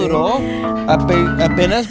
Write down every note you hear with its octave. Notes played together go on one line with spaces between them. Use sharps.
B3 C#6
A2
A3 D6
C#2
A3 E6
F#6
G2 B6
B6